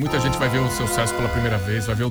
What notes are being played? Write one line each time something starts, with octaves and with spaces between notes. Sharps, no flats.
F3 D#4 F4 A4 G5 A#5
G#3 B3 B4 F5 B5 F#6